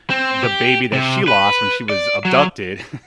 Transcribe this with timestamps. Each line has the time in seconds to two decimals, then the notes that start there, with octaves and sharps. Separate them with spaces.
0.10 C4
0.43 G4
0.93 C3
1.28 B4
1.89 D5
2.25 F#3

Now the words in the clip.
the baby that she lost when she was abducted,